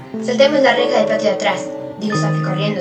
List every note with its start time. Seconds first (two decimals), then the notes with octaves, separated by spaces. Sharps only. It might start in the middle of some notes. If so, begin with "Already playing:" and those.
0.14 A3
0.76 D#4 A4 C#5 D5
2.10 D#3 D#6 A6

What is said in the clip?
Saltemos la reja del patio de atrás, dijo Sophie corriendo